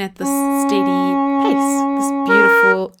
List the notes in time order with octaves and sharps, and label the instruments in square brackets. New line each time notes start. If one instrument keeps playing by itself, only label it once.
[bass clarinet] C#4
[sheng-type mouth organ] A#4